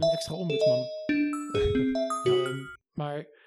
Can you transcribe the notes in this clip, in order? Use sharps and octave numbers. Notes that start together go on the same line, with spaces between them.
E5
A4
D#5
D4
E6
G#4
C4
E5
D#6
F#4
F6